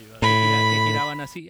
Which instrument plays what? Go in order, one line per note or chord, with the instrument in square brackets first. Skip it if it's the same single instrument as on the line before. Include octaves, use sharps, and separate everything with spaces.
[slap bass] A2 [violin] B5